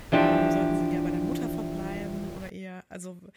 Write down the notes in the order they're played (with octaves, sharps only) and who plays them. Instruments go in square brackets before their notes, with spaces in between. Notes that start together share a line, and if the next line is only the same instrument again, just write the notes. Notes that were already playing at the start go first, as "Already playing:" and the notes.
[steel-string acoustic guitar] E3 F3 D4 G4